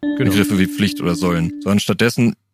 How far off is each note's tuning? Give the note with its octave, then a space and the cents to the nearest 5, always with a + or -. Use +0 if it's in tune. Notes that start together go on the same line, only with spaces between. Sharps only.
D4 -10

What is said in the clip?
Genau. Begriffe wie Pflicht oder Sollen, sondern stattdessen